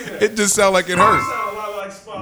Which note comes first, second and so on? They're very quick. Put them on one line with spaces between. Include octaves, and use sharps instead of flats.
E7 C#6 C6 E6 C7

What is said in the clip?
It just sound like it It hurt. sound a lot like spine.